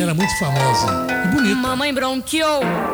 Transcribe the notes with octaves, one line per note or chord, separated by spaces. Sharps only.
A5 B5
A#3 A#4
E6
B3
F#6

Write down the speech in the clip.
Era muito famosa e bonita. Mamãe bronqueou,